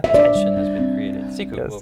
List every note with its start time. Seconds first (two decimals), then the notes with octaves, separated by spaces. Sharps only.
0.04 E5
0.14 D4 D5
0.36 G3
0.57 D4
0.79 C4